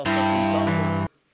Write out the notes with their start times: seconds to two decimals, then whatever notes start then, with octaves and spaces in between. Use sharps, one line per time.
0.06 G2 E4 C5
0.67 E3